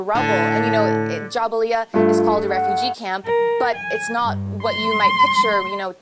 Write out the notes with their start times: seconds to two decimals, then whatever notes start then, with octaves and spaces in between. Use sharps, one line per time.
0.15 A2 D3 A5
1.94 G2 A3 F4
2.50 F#5
3.25 A#4
3.74 G#5
4.21 G2
4.63 C6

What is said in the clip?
rubble. And you know, Jabalia is called a refugee camp, but it's not what you might picture, you know,